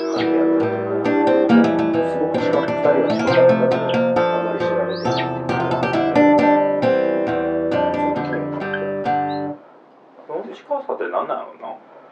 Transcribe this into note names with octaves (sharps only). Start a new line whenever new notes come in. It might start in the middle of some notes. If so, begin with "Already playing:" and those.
Already playing: E4
E2 E3 G3
A2 G3
A2 G3 D4
C4
F2 E3 G3 A#3
A3
A3
F2 E3 G3
C4
F2 C3 E3 G3 D4
E4
D4
F2 C3 E3 G3
A3
A#3
F2 C3 F3 C4
A3
F2 C3 F3 A3
A#3
G2 F3 A4
G2 F3
E2 C3 F3 A4
E2 C3 F3 G4
F4
A4
G4
F2 D3 G3 E4
D4
F2 D3 G3 D4
E2 E3 G3 C4
E2 E3 G3
F2 D3 G3 D4
D4
F2 D3 G3
G2 D3 G3
G2 D3 G3